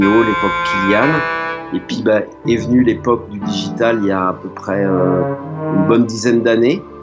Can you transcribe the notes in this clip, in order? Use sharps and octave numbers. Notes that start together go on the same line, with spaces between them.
F3
E3
F2 D3
E3 F#3 G3 A3 D4
B5 C#6 E6 F#6
C#3
D#3